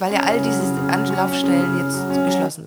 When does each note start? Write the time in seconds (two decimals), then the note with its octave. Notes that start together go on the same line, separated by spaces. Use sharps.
0.11 C#4
0.27 C#3
0.44 F#3
0.61 C#3
0.77 C#3
0.94 F#3
1.10 C#4
1.27 C#4
1.44 C#3
1.60 C#3
1.77 C#3
1.94 F#3
2.10 C#4
2.27 F#3